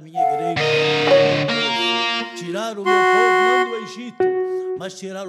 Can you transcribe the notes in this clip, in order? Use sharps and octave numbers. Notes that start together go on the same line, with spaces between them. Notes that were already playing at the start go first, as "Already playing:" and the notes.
A4 F5 F#5
D3 A#4 D#5
F#4 C#5
A#3 A#4
F4
F#4 C6
F#4